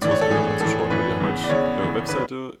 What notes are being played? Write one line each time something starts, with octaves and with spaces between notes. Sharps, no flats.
A2 E3 D5
C#5
A4
A2 E3 G#4
A2 E3 A4
A2 E3 B4
E2 C#3 E3
D5
E2 C#3 E3 C#5
E2 C#3 E3
C#3 E3 B4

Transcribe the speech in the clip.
Source Code eben anzuschauen, weil die haben halt ihre Webseite